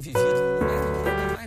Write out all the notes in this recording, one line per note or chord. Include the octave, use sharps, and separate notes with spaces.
F#3 B4
D2
G3 G4